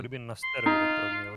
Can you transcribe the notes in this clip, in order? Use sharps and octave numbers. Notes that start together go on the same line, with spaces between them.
C6
D#4 F4